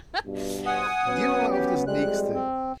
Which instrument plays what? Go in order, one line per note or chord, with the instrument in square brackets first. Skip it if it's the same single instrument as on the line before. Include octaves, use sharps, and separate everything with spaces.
[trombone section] G2 B2
[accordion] F#5 G#5 D#6
[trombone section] F#3 B3 C#4
[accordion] G4
[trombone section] F2 G3 G#3 [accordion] F#6
[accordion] C4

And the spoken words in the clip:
Gehen wir mal auf das nächste.